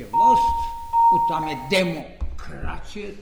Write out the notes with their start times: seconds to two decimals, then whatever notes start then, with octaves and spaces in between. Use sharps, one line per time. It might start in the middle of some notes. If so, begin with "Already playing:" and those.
0.13 A#5
0.93 A#5
1.43 G5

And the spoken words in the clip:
е власт, оттам е демокрация,